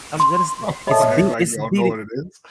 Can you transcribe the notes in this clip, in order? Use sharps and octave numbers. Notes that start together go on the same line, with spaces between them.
C6
A4 C#5 D#5 E5 A5